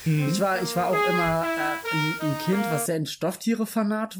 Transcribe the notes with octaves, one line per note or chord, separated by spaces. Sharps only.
C4
A#3
G#4
E4
A#4
D#4
A#3